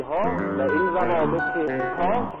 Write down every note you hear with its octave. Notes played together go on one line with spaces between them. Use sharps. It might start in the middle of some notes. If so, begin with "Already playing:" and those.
F2
G2
B4
A#2
D2
F#5
C3
F#4
F#2
G#1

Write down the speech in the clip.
ها و این روابط پاک